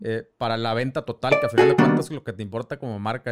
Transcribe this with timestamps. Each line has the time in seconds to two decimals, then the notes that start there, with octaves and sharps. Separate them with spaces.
1.32 D5
1.58 F#4 G#4 A4
1.78 D#3 G3 A#3 B3 D4 F#4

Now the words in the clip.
para la venta total, que al final de cuentas lo que te importa como marca